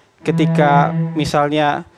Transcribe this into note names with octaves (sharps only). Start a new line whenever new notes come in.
E3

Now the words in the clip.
Ketika misalnya